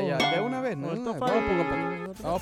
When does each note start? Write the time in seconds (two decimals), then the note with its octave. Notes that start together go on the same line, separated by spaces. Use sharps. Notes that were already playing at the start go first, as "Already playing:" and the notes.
0.20 G3 D4 F5 F#5 C6 C#6
1.27 C#4 G#4 A4 B5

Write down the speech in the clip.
ya, ya, de una vez, ¿no? Vamos poco a poco. Vamos